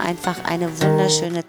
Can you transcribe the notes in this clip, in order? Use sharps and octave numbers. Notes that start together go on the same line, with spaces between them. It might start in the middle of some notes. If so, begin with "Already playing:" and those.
F#5
D#3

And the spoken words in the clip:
einfach eine wunderschöne